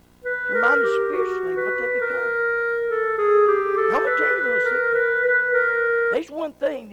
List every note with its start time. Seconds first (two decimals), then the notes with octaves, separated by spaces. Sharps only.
0.24 B4
0.54 A#4
0.83 G4
1.12 F#4
1.57 B4
2.01 A#4
2.89 A4
3.18 G#4
3.48 G4
3.77 A4
4.07 B4
4.36 B4
4.65 A#4
4.94 B4
5.24 B4
5.53 A#4